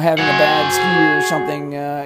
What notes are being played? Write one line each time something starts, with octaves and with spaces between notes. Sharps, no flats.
F#4 G#4 F#5